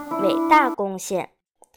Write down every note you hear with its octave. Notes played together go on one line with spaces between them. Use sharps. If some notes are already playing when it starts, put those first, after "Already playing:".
Already playing: D4
E4